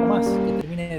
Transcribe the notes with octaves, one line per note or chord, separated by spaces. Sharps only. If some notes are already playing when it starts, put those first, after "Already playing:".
Already playing: A#3 C#4
G3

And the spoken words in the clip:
poco más que termine